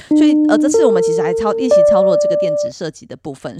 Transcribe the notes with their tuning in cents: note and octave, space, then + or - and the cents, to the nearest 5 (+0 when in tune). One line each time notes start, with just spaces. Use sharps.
D#4 -45
A#4 -45
D5 +5